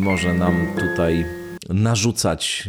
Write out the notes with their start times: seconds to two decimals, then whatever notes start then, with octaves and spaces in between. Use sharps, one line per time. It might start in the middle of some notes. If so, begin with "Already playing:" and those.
0.02 C#7
0.10 C7
0.17 G2 A#6
0.33 G2
0.47 F3 A#6
0.62 F3
0.76 F3 G#6